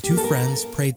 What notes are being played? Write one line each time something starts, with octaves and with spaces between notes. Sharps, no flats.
G4
A#3
A4
A#4